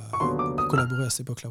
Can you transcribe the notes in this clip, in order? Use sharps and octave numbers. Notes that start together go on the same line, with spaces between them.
C#6
D#2 D3 F#3 B3 C6
D6
D#6
E6
F6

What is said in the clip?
beaucoup collaboré à cette époque-là.